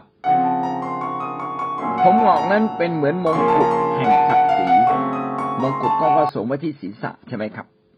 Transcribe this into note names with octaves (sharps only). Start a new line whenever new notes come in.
C#3 F3 C4 F#5
A5
A#5
C6
C#6
D#6
C#6
C#6
A#2 F#3 A3 C#4 C6
F#5
A5
A#5
C#6
C#3 F3 A#3 C#4 C6
A5
A#5
C6
F#5
A5
F#5
F5
F#5
C#3 F#3 A3 C4 C#6
D#6
C#6
A#5
C6
A5
F#5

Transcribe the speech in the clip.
ผมงอกนั้นเป็นเหมือนมงกุฎแห่งศักดิ์ศรีมงกุฎก็ก็สวมไว้ที่ศีรษะใช่ไหมครับ